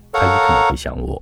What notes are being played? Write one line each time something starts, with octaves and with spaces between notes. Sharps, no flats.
A4 A#4 C#5 F5 F#5 A#5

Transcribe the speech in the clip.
他也可能会想我。